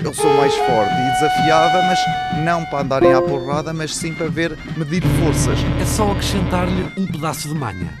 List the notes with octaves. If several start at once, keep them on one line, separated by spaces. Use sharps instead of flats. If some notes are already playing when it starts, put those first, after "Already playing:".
G#4 A4
F#5
F4 C5
D1 B2 D3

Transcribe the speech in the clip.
eu sou mais forte e desafiava, mas não para andarem à porrada, mas sim para ver medir forças. É só acrescentar-lhe um pedaço de manha.